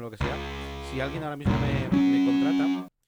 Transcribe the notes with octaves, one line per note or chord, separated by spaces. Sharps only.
C#2
C2 F#2 A#2
F#3 C#4